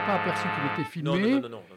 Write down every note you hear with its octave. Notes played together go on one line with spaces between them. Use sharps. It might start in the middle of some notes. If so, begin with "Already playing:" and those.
Already playing: G#2 F3 A4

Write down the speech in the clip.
pas aperçu qu'il était filmé, non non non non non.